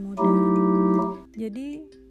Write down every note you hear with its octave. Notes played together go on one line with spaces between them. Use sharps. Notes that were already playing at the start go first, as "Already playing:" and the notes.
F#3 A3 D#4 E4 G4